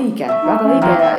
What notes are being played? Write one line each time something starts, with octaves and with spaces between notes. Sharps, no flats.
A3 E5
D#4
C#4
D#3 F3 A#3 C4
E5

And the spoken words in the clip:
õige, väga õige mm -hmm.